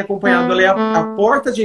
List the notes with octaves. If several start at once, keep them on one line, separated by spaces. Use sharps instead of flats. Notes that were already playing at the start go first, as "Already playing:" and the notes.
B3
A3